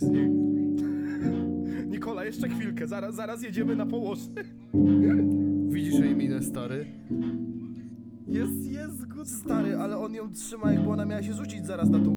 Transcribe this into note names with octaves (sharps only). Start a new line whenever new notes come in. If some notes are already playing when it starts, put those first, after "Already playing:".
G2 D3 F#3 A3
F2 D3 F#3 A#3
A#2 F3 A#3
A#2 F3 A#3 C#4
G2 D3 F3 G#3
C#3 F3 A3 D4 F4
A#2 G3 B3 E4
F#2 C#3 F#3 A3
E3 A3 C#4 E4
G2 E3 G#3 C4
G#2 F3 G#3 C#4 E4